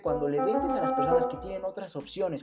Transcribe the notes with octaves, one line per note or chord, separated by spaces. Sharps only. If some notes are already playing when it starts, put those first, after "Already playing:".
B3
C4
C#4
C4
C4
C4
B3